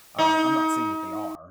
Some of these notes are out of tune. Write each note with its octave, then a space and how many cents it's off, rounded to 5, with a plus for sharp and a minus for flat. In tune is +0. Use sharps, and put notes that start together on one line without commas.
D#4 +35